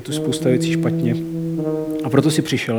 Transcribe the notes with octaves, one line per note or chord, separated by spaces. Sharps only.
D#3
E3
E3
D#3
D#3
D#3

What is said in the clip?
tu spousta věcí špatně. A proto si přišel,